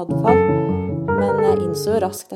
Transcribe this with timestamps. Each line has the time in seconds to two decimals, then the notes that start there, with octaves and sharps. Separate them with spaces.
0.09 C#3 E3
0.28 F#2 A4
0.48 C#3 E3
0.69 F#2
0.89 C#3 E3
1.08 G2 A#4
1.18 B4
1.28 D3 A#4
1.38 A4
1.48 G2 G#4
1.68 D3
1.88 G2